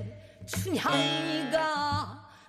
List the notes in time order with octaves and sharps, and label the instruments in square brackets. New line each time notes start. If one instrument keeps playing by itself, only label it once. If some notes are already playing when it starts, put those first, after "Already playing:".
[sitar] D3 C#4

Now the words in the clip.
춘향이가